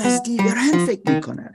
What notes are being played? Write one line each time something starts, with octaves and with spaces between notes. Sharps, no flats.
B3
G3
F3
D#3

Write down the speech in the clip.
از دیگران فکر می‌کنه